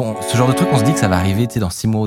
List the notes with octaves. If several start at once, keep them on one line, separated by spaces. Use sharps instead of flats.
A3 C#4 F#4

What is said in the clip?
ce genre de truc, on se dit que ça va arriver dans six mois ou